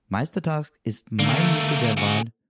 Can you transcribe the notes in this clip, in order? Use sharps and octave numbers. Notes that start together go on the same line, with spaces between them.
D3 A3 A#3
C#3 F#4